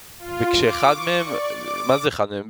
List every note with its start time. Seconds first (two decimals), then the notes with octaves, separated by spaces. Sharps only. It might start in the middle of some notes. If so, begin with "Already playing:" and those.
0.19 F4
0.61 D6
0.94 C#6
1.25 D5
1.59 D6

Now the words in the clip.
וכשאחד מהם, מה זה אחד מהם?